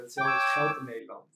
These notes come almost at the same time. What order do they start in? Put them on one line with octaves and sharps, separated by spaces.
G5 D6 C#5 E6